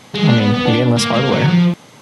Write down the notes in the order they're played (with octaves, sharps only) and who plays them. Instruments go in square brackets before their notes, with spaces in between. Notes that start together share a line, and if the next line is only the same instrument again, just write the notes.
[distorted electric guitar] G#3
D4
B3
B3
D4
A#3
A#3
F#3
F3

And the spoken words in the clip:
I mean, you're getting less hardware.